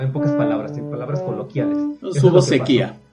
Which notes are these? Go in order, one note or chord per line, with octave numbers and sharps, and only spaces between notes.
D4
D3
F#3
D4